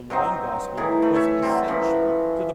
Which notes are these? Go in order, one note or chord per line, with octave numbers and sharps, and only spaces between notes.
G2 F#3 C4 D#4
A2 D#3 E3 G#4
A3 B5
C#5 E5 A5
D3 F#3 G3 C4
F#2 E3 F3 B5